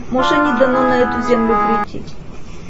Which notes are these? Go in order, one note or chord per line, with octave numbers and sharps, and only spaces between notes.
D4 F4
B3
E4 G#4
B3
E4 G#4
G#3 G#4